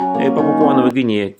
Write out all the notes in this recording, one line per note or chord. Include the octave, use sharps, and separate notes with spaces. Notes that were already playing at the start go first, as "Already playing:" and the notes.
Already playing: F#3 C#4
A#3
D#3
C4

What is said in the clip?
э, по Папуановой Гвинее.